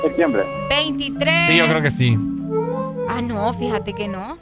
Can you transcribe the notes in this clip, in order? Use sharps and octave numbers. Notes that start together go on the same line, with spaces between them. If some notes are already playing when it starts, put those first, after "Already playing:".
Already playing: F3 C#5
D3
D3
C#4
E3
A#3
G3
C#4
E3
A4
A#4
B4
G#3 C5
B4
G2 A#4
F3 A#4
G#4
D3 A4
A#4
G#3
C#5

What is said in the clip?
septiembre. 23. Sí, yo creo que sí. Ah, no, fíjate que no.